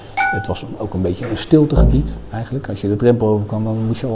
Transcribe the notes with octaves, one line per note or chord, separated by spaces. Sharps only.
G5 G#5 F#6
A1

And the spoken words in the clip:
het was ook een beetje een stiltegebied eigenlijk. Als je de drempel over kwam, dan moest je al...